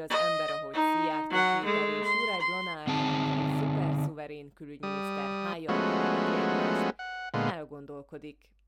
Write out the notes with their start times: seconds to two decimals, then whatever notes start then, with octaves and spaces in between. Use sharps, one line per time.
0.10 D#5
0.73 D#4
1.30 F#3 F#5
1.64 G#3 A3
2.04 C6
2.41 C6
2.87 D3 C4 D#4 G#4 A5
4.83 G3 D#6
5.69 F3 G#3 A3 B3 C#4 F#4
6.99 F#5
7.34 A#2 D3 G#3 B3 F4